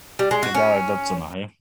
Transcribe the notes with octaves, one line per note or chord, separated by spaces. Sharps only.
G3
G#3
F#4
C#4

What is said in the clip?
Ty dávaš Dodsona, hej?